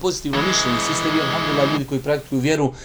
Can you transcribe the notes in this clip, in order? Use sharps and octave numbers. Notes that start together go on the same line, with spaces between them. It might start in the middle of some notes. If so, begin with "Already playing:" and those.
E3 G#3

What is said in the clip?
pozitivno mišljenje, svi ste vi, alhamdulillah, ljudi koji praktikuju vjeru